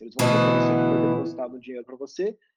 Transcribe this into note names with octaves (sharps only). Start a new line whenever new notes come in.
D2 B2 E3 B3 E4 A5